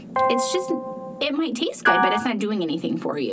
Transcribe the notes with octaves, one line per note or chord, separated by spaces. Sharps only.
C5 G5 C6
F#5 G#5 A#5 D6 F#6 G#6